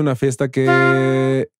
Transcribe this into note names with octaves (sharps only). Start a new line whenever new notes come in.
F4